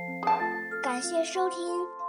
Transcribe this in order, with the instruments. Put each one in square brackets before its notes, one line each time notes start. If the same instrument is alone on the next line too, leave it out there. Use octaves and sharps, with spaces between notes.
[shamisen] G#4 A5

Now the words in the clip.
感谢收听，